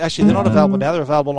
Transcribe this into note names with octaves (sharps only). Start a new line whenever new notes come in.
G#3
B2
A#2
A2
G3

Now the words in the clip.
actually, they're not available now. They're available